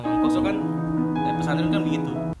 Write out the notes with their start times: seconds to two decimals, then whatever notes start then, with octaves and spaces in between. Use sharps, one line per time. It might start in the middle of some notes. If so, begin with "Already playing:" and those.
0.04 D#4 G#5
0.23 B3
0.42 C#3
0.60 E3
0.78 D#4
0.97 B3
1.15 C#3 G#5
1.34 E3
1.52 D#4
1.70 B3
1.89 C#3
2.08 E3
2.16 E5